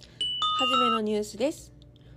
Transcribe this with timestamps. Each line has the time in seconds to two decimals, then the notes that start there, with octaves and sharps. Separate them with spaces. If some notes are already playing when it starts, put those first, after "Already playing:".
0.21 F#7
0.42 D#6
0.59 F7
0.73 E6